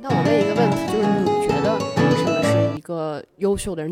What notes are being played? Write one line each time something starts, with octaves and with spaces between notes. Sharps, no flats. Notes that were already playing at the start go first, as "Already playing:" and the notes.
F#2 C#3 E3 B3 F#4
D4
E4
F#2 C#3 F#3 E4
E4
F#4
E2 C#3 G#3 G#4
G#4
E2 C#3 E3 A4
B4
C#5
C#3 E3 B3 D4 A4
B4
E5
A2 F#3 C#4 D5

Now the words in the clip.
那我问一个问题，就是你觉得？什么是一个优秀的人？